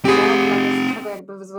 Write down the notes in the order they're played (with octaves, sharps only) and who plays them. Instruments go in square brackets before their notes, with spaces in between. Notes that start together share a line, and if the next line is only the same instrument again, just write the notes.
[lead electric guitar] C4 F#5 [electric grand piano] G4 G#4